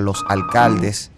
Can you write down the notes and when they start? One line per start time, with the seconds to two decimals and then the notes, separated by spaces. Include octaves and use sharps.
0.14 D#6
0.26 D6
0.37 D#6
0.49 D6
0.60 A2 F3 D#6